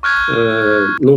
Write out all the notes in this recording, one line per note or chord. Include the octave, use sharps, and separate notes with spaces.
C#6 F6 F#6 G#6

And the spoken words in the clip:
uh, não